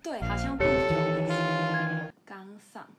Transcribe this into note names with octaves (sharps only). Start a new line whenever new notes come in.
A#1 F5
D#1 C3 G4 A4 C#5 C#7
D#3 E3
F4
G#6